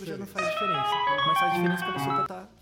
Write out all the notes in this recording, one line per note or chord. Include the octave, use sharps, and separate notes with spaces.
D#5
E5
G#4
B5
C#5
C#6
G5
F3
G6
F#4
C#3
E6